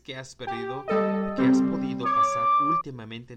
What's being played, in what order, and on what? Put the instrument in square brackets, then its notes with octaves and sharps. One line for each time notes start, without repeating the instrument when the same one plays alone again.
[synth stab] G4
G3 A4 D#5
C3 G3 C4
[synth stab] C#5 [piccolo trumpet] D6